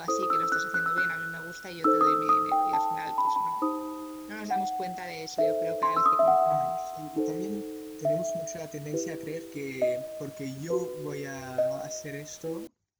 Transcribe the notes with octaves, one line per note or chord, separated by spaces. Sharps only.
E4 A4 C5 D#6
D#6
E6
E6
F#6
F#6
E6
F#6
D#4 A4 C5 E6
D#6
E6
D#6
G5
A5
B5
A5
B5
D#4 G4 C5 D#6
F#5
D#4 A4 C5 E5
C6
E6
D#6
E5
F#5
D#4 A4 C5
E5
E4 G4 B4
D#5
F#4 B4
D#5
E4 B4